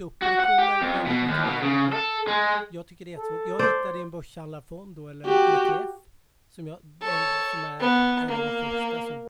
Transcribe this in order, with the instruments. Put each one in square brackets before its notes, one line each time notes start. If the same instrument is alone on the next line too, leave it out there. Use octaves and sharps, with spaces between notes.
[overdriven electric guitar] F#4
F#5
G4
F2
B2
D#2
B2
C#3
A4
G#3
[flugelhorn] A4
[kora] C5 D5
[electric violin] F#4 G4
[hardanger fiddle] A4 C#5
B3
A#3